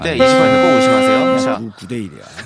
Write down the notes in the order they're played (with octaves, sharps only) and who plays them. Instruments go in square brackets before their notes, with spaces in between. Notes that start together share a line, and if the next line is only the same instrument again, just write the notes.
[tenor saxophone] C4